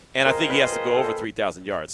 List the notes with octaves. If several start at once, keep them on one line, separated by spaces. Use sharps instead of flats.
F4 G#4 A#4 C5 D#5 G5
B4
A#4
A4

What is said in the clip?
and I think he has to go over 3,000 yards.